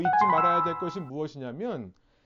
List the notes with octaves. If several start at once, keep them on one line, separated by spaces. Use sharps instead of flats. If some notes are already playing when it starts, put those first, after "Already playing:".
F#5
G#5
C6
B5
E6